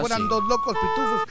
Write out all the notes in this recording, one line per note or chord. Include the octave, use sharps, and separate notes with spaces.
D#6
C#6
A4 B5
E6
D#6